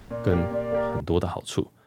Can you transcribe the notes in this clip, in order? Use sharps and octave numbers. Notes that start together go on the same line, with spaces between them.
A#2 D5
A#3 G4 A#4
A#2 D5
A#3 G4 A#4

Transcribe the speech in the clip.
跟很多的好处